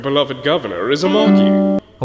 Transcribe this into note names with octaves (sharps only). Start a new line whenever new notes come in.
D4
F#4
D4
G3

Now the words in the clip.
beloved governor is a Moggy, A